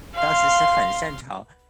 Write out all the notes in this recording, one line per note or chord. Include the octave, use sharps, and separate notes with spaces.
F5 C6